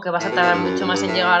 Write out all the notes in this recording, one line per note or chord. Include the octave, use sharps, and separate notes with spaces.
A2
B2
A2
G2
F#2
G2
G2
A2